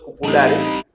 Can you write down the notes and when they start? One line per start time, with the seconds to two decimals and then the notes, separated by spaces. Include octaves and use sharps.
0.24 A1 G3 C4 D#4